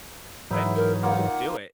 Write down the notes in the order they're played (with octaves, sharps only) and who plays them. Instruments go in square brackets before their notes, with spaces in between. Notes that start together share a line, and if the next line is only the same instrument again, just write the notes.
[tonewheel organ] G#2 E3 F#3 [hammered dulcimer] D#4 E4 F#5
[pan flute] A#4
[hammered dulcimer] D#3 A#3 F4 [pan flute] F#5